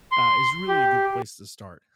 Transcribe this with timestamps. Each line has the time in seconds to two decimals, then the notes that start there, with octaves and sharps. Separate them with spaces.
0.12 C6
0.68 G4